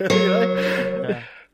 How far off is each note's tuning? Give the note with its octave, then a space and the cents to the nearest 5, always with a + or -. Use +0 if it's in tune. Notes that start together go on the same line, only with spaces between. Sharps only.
F#3 +0 A#4 +0 C#5 -40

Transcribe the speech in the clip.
you know. Yeah.